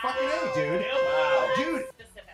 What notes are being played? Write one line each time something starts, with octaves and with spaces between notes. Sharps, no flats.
C5
C5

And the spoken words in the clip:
Fucking a, dude. Wow. That's Dude, Specific.